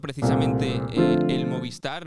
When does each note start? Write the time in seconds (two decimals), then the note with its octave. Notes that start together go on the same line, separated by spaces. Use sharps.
0.22 C2 A#2 A3 C4
0.96 D3 F3 A3 C4 F4